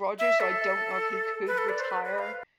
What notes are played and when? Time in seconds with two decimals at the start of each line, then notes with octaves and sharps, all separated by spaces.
0.19 E5
0.40 A4
1.47 B4
1.58 A4
1.69 D5
1.80 C5
1.90 B4
2.04 B4
2.19 F5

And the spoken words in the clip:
Rogers, so I don't know if he could retire